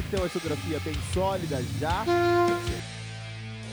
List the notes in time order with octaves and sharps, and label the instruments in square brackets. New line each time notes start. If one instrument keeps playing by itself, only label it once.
[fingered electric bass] G2 C#4
F#2
F2 A2 C#4
[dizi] F4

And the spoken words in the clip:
que tem uma discografia bem sólida já, quer dizer,